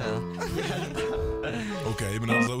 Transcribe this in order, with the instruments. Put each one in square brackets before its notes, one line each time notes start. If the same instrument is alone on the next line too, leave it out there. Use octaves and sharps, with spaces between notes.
[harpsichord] F2 B5
C2 A2
G#4 C#5
[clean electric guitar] A#3 C4 D#5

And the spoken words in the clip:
segja það. Ok, ég meina alltaf,